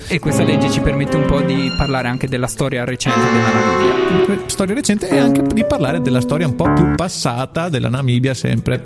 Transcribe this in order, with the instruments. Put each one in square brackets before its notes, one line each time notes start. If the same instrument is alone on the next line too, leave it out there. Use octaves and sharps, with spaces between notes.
[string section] D#2 A2 C3 G#3 C#4
F3 G3 C4
F6
[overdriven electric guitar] A#2 [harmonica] C4 A4 C5 [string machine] F#4
[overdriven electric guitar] C3 G3
[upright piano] C#3
D5
B3
D2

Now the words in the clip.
E questa legge ci permette un po' di parlare anche della storia recente della Namibia. Storia recente e anche di parlare della storia un po' più passata della Namibia sempre.